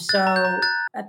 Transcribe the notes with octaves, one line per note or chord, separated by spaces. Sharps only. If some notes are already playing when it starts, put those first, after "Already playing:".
F#6 A6
A#5
G6
A#5
F#6 A6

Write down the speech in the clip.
so at